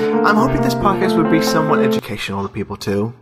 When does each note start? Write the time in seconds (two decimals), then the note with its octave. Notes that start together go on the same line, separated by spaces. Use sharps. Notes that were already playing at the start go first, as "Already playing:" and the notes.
Already playing: D3 A3
0.13 A#3
0.36 C3
0.58 A#3
0.81 F3
1.02 A3
1.25 C4
1.47 C4
1.69 A3